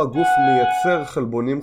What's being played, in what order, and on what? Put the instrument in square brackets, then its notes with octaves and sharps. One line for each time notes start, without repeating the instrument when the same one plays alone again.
[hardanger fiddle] F#5 G#5